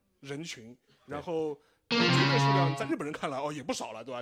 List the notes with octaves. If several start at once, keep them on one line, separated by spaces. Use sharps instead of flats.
A#3
F3
C3
C#3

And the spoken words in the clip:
人群，然后呃，绝对数量在日本人看来哦也不少了，对吧？